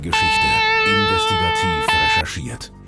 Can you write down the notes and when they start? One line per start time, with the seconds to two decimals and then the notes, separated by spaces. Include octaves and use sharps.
0.13 A4
1.89 A4